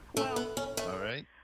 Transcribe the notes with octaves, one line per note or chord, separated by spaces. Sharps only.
A3
B3
C#4
A3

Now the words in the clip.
Well, All right.